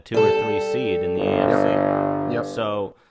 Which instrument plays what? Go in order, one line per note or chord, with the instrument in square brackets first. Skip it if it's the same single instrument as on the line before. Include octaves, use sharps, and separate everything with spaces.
[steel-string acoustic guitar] G3 A4
[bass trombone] G1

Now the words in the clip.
two or three seed in the afc Yep. so